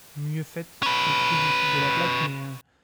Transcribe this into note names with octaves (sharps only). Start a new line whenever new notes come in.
C#4 B4